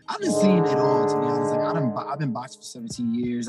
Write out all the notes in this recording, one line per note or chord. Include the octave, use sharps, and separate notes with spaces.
G#2 D3 G#3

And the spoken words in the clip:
I've been seeing it all, to be honest. Like I have I've been boxing for 17 years.